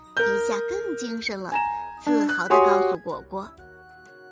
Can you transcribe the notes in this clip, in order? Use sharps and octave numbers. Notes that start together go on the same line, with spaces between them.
A#4 G6
G#5 A#5 E7
D4
F#6
F#4 G4 C#5 G#5 C6 D#6